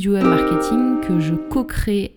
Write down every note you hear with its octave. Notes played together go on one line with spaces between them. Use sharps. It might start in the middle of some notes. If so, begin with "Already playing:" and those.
C4 D#4 G4 A#4
D#4